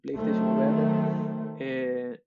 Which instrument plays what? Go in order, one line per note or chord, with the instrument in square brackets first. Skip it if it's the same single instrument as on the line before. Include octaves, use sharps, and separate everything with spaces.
[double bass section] D#3 F#3 A3 C4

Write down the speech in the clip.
PlayStation VR eh,